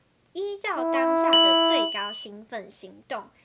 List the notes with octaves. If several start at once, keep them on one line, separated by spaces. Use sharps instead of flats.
E4
F#7